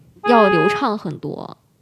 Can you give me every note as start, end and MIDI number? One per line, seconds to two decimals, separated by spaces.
0.25 0.79 68